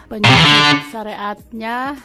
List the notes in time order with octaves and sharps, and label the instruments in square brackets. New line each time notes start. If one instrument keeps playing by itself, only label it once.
[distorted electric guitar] A#2
C3
E2
E3
D3